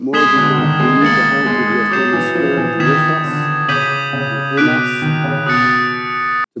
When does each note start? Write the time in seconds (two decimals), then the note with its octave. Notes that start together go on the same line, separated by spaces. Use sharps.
0.13 G#3 D#6 G#6 B6 E7 G7
0.35 D3
0.58 D#3
0.80 G#3
1.01 A#3 A6 C#7 F#7
1.46 G#3
1.91 F#3 D6 G6 C7 E7
2.13 E3
2.35 F3
2.57 E3
2.80 D#3 D#6 G#6 B6 E7
3.24 D3
3.68 C#3 D6 G6 B6 D#7 F#7
4.13 C#3
4.57 B2 D6 F#6 B6 D7
5.02 D#3
5.24 C#3
5.46 B2 D#6 F#6 A6 C#7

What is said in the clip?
more than that, we need the help of your Holy Spirit with us and in us to